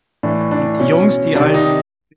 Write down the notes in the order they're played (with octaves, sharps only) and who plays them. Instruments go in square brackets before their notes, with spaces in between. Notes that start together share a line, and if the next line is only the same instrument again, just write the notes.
[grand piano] A2 E3 D4
D4
B2 C#4
C3 D#3 D4
D#4